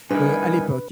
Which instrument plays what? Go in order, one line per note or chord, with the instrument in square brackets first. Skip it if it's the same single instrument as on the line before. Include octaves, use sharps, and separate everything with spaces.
[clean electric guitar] C2 D#3 [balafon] D4 [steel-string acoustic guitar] B4 [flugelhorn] G#5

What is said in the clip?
euh, à l'époque.